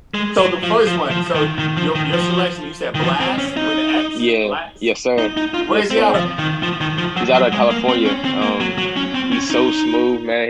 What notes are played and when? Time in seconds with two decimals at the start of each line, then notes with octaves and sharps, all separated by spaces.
0.14 G#3
0.39 F#3
0.63 F3
0.87 F3
1.11 F3
1.35 D#3
1.59 D#3
1.77 F3
1.95 D#3
2.13 F3
2.95 D#3
3.03 F3
3.21 C4
3.38 C#4
3.57 D#4
5.18 D#4
5.37 D#4
5.54 F4
5.91 C4
6.15 F3
6.39 D#3
6.63 F3
6.81 D#3
6.98 F3
7.16 F#3
7.34 F#3
7.52 G#3
7.70 A#3
7.89 C4
8.06 C#4
8.25 C4
8.42 A#3
8.60 F#3
8.78 F#3
8.96 C#4
9.15 C4
9.32 C#4
9.50 D#4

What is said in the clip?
So the first one, so your your selection, you said Blast with the X. Yeah. Blxst? Yes, sir. Where's yes, he out of? He's out of California. Um, he's so smooth, man.